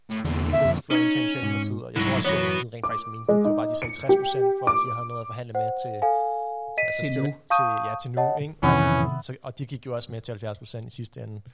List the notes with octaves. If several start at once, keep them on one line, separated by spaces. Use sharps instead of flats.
A2
E2 A#2 D3
E5
F2
C#4 D#4 C#5
G#2
C2 G#2 D3 F#3 E4
F#2 E3 B3 F#4 C#5
D6
G#3
D#4
C#7
G4
D6
C5 F#5
A4 F5 G#5
D#5 B6 D#7
F5 A5 C#6 D#6 G6 D#7
C#5 D#5 F#5 A5
F2 C3 D#3 E3 B3 C#4 E5